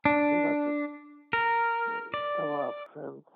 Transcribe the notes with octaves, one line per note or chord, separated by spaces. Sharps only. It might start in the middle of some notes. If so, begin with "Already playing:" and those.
D4
A#4
D5